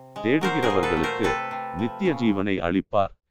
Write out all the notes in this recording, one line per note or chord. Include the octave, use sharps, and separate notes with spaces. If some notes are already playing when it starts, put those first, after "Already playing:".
Already playing: C3
G#3
F#3 A#4 C5
G#4 A#4
A#2
A4 B4
A3
A#4 C5
C3 A4 B4
C3
F3
C#3